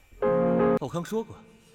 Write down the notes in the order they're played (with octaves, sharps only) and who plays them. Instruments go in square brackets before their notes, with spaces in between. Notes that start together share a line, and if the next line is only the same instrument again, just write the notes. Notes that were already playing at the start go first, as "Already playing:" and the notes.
[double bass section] C#3 F3 A#3 [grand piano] G#4 C5
[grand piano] G#4 C5